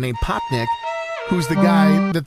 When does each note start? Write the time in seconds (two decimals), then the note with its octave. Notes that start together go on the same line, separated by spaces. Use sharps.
0.15 A#5
0.85 E5
1.20 A#4
1.55 G3 G4